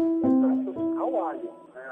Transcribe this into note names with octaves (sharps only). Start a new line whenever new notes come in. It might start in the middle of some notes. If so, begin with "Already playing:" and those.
Already playing: E4
C4
E4